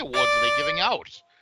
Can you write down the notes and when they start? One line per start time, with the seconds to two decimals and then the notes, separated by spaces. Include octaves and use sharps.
0.14 D5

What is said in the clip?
awards are they giving out?